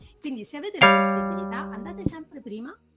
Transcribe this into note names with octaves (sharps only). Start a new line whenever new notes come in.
G3 C#5 F5 G5